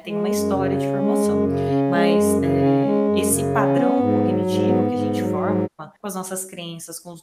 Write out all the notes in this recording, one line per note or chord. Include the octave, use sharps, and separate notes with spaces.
G#3
F#2
C#3
C#4
G#3
F#2
C#3
C#4
G#3
F#2
C#3
C#4
G#3
F#2
C#3
C#4
B3
G#2
F#3
G#2
B3
G#2
F#3
G#2